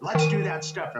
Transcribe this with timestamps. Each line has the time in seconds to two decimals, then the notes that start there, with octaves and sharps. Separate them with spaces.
0.15 D#3 D#7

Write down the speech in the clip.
Let's do that stuff. And